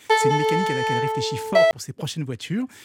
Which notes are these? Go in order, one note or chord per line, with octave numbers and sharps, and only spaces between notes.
A4
A4
E5